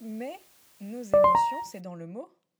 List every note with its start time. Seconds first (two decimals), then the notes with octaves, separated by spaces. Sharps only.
1.14 D5
1.24 C6
1.35 A#5